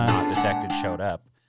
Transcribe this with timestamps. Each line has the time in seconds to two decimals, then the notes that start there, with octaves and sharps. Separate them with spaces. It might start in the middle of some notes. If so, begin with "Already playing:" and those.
0.07 B3 C#4 D4 F4 G#4 A4
0.35 A#2 G#3 D4 F#5
0.70 G#3 D4 G5